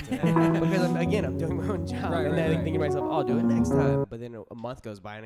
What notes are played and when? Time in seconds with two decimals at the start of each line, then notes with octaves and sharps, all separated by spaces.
0.23 E3
0.36 E4
0.51 E4
0.64 E3
0.78 B3
0.93 E3
1.06 F#2
1.20 F#2
1.34 C#3
1.48 F#2
1.61 F#2
1.76 F#2
1.89 B3
2.03 F#2
2.18 F#4
2.31 E3
2.45 F#2
2.59 F#2
2.73 F#4
2.88 F#4
3.01 D#4
3.16 F#4
3.29 A#2
3.43 A#2
3.58 E2
3.71 C#3
3.84 C#3